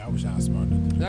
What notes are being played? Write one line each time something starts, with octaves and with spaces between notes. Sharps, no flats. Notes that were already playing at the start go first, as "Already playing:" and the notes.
C#2 C3 F3 A#3
C#2 C3 F3 A#3
G1 F2 E3 G3 A#3